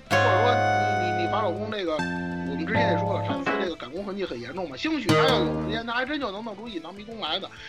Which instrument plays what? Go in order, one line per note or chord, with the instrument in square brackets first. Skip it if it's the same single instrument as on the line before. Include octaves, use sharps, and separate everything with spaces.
[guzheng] G#2 F4 C#5 [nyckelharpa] F#5
[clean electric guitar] F2 [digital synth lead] A5 [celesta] G6
[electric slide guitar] G#2 [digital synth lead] F3 [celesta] D5 F5 A5
[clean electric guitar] C#4
[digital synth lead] G#3 [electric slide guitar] C#4 E4 F#4 [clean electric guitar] B4 C5
[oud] D#3
D#2